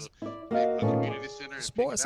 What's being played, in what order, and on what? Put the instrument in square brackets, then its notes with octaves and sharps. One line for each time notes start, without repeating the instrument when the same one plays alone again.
[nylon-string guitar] E4 D5
A#3 F#4 D#5 F5
A#2 D#3 E3 A3 B3 C#4
G#4 C5 D5